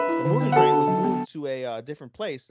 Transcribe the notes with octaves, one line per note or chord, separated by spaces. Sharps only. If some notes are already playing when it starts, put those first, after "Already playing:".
Already playing: B4 E5 B5
E4
D3
B3
F#5
F#4 A4 A5
D4
F#3
B3